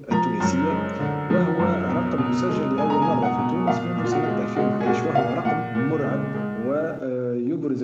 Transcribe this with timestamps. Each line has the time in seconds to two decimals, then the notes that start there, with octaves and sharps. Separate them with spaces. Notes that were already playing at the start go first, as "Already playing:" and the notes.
0.11 F3 A#5
0.40 F#2
0.70 G#3
0.99 D3
1.30 F3
1.60 F#2
1.89 B2
2.18 B2
2.48 G#3
2.78 G#3 G#5
2.90 A#5
3.02 G#5
3.07 B2
3.13 G#5
3.22 F#5
3.38 B2
3.67 A#2 F5
3.97 A#2
4.04 F4
4.12 F#4
4.26 G#3
4.55 G#3 F#4
4.81 G#4
4.86 A#2 F#4
5.15 A#2 F5
5.45 A#2 F#5
5.75 A#2
6.04 G#3
6.34 G#3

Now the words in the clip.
التونسية وهو رقم يسجل لأول مرة في تونس منذ سنة 2011 وهو رقم مرعب ويبرز